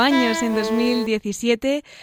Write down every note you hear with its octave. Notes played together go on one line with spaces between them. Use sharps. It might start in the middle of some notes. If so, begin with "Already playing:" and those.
E4
A3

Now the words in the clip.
años, en 2017,